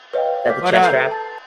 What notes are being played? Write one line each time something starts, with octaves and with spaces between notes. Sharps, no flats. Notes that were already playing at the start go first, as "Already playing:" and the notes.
B4 C#5 D#5 F5 G5
D6 F6 G6 B6
A4 B4 A#5 E6 G6 C7
A5 A6